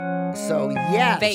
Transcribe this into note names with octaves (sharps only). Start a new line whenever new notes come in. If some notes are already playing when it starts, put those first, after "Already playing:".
Already playing: F3 C#4 F#5
G#3
F3 G#5